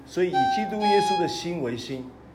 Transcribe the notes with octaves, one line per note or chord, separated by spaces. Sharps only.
G5
G#5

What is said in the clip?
所以以基督耶稣的心为心，